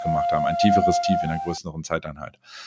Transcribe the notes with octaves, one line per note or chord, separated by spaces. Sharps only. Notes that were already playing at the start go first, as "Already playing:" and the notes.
Already playing: F5
G5